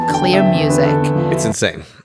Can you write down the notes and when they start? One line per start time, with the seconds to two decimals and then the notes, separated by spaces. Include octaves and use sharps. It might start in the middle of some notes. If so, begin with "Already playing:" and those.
Already playing: E2 A5
0.09 D3
0.14 G5
0.24 D3
0.33 E5
0.39 E2
0.54 E2
0.70 D3 B4
0.85 D3 A4
1.01 E2
1.16 F3
1.31 E4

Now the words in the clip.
clear music. it's insane.